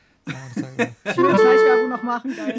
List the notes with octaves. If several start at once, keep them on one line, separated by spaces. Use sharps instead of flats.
F4
F#4
F4
G3
A4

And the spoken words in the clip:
Ja, war- Schön Schleichwerbung noch machen, geil.